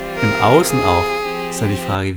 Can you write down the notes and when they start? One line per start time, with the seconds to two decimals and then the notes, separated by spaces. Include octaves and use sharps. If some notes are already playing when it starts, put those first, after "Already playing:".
Already playing: E3 G3 C4 F4
0.17 A#4
0.69 G#4
1.22 F3 C4 G4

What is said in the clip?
im Außen auch, ist ja die Frage,